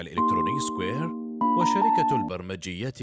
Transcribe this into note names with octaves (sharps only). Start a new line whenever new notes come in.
A#3 D#4 G4 C6
A#3 D4 F4 B5
A#5
A5